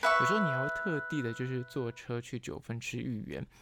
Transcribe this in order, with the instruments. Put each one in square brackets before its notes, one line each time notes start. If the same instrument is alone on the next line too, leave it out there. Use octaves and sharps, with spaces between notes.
[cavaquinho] B4 E5 C#6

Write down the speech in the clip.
有时候你还会特地的，就是坐车去九份吃芋圆，